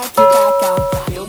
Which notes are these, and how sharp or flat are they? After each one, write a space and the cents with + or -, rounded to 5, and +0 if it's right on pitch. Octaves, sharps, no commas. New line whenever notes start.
C#5 +0 B5 -35 E6 +5